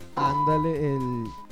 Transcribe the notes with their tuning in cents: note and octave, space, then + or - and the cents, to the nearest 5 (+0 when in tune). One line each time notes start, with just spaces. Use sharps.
B5 +10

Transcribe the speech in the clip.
Ándale, el.